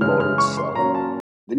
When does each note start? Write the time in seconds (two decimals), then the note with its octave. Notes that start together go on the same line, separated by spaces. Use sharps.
0.01 F#2 C#3 E3 G#3 C#4 F6
0.20 F6
0.38 C#6
0.57 C6
0.75 A#2 F#3 A#3 C#4 A#5
0.95 A5